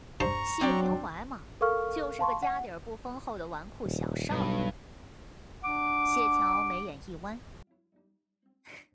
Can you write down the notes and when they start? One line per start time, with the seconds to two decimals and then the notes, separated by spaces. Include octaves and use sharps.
0.20 G2 C5 A5 A#5 C#6
0.61 F#3 C4 D4 G5
1.61 A4 A#4 F5 C#6 F6
2.19 F5 A5 C6 C#6
2.43 F#5
3.84 D#1
4.30 B1 G2
5.63 D4 F#5 D6